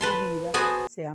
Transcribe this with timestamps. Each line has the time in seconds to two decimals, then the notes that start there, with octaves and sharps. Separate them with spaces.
0.01 B4 A5 C6
0.54 B3 F#4 G#4 C5 G#5 A5